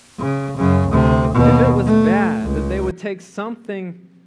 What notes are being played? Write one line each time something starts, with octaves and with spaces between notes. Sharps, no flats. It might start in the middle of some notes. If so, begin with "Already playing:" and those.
C#3
F#2 C#3
D2 C3
D#2 B2
A3
C#2